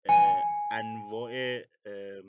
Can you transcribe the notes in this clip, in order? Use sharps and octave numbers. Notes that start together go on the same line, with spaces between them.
G#5